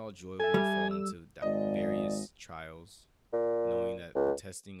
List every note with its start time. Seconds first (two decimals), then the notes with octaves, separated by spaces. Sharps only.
0.40 A4 E5 G#5
0.54 G3
0.91 E6
1.42 G#1 G#3 D5 D#5
3.33 A#2
4.15 C#2